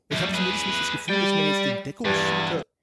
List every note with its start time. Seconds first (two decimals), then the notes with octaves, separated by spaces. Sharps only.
0.12 F#2 G3
0.34 G#4 B4
1.09 G3 D5 G5
2.05 E2 G2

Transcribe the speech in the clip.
Ich habe zumindest nicht das Gefühl, dass man jetzt den Deckungsshooter